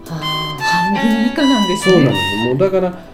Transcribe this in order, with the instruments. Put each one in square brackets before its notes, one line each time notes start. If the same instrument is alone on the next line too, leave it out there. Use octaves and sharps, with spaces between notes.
[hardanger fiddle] C6
A5
C#4
B5
D5
A#5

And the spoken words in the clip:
あー半分以下なんですね。そうなんです。もうだから、